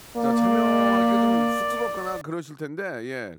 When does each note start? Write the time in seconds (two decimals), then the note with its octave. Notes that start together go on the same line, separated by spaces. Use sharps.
0.17 A#3 D5